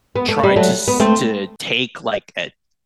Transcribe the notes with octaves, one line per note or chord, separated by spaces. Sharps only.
B3
A3
G3
F#3 A3
B3
A3 C4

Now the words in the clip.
tried to to take like a